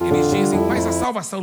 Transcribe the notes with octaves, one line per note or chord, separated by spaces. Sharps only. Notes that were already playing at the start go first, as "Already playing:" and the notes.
Already playing: F2 F4
D3
G3
F2 E4
F2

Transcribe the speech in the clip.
eles dizem, mas a salvação